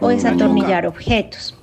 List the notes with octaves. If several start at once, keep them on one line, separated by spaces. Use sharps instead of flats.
G2
F2
F2